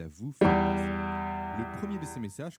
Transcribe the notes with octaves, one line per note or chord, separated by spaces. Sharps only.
E2 G3